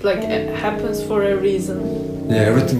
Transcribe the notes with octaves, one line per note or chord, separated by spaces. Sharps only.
F#2 D#3 A3
G#3
A3
G#2 F3 A3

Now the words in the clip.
like happens for a reason? Yeah, everything